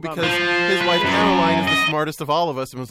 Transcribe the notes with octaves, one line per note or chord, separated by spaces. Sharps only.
F3
B4
F#2
D#5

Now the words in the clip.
because his wife there's a- Caroline is the smartest of all of us and was